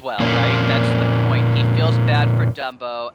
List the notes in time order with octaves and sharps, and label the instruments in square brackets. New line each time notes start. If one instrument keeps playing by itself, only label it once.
[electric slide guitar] F2 A#2 A#3 C#4